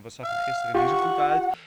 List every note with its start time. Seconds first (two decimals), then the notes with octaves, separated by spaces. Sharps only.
0.24 F5
0.75 F4 G4 F#5 C#6